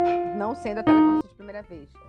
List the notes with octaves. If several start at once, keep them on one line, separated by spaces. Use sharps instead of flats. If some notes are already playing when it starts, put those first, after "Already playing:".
Already playing: F4
D#4